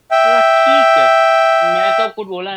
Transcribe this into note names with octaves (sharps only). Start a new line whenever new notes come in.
E5 G5